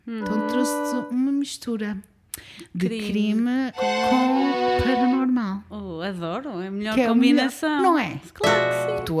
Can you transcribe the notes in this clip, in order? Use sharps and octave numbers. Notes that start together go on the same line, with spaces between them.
D4 B4
C5 F#5 A5
B3 F#4
B2 F3 G#3 F#4 D5 E5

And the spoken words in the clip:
Então trouxe-te uma mistura de Crime crime, com- com... paranormal. Oh, adoro, é a melhor Que é combinação. melhor- não é? Claro que sim. Tu